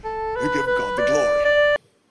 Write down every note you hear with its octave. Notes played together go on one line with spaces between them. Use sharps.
A4
B4
B4
D5
D5